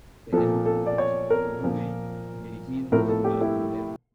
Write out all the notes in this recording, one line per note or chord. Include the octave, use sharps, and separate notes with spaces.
A#2 F3 A4
A4
D5
C#5
A#4
A#2 F3
A2 F3 A#4
A4
G4
E4